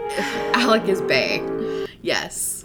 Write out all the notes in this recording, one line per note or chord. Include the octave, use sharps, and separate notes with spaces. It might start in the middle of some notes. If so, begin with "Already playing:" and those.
Already playing: G#4 A#4
D#3 G#3 B3 D4
F3 G#3 B3 G4 A4
E3 G#3 C#4 G4 A4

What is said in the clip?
alec is bay yes